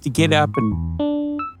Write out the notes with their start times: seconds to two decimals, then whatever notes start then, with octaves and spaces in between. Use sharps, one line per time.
0.18 G#2
0.54 C#6
0.72 E2
1.00 D4
1.39 E6